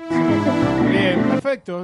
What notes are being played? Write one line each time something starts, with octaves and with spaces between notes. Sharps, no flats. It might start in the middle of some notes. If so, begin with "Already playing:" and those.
Already playing: E4
E3 B3
G#2 D4
E3 B3
C2 D4
B2 A3 D4
C2 C4
B2 A3 D4